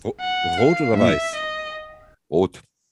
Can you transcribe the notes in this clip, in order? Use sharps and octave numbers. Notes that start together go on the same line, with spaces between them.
F#5
F5
E5
D#5